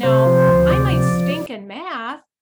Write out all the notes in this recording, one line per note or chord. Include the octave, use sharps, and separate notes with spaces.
C3 C5
F3
D2
C3 D5
F3